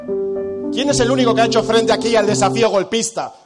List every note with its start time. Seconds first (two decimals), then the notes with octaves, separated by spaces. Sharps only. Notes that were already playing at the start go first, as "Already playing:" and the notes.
Already playing: D5
0.08 G3
0.36 D5
0.63 D4
0.90 C3
1.19 C4
1.46 A3
1.74 C4
2.01 A4
2.29 C3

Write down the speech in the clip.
¿Quién es el único que ha hecho frente aquí al desafío golpista?